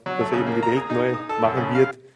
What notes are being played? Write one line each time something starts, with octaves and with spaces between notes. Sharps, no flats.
F#3
A3
C#3
A#3
A#5
G#4
D#4
D#6
A4
F#2
C#3
F5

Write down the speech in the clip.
dass er eben die Welt neu machen wird,